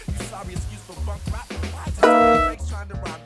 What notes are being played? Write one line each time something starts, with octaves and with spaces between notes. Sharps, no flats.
A#3 D#4 A#4 B4 E5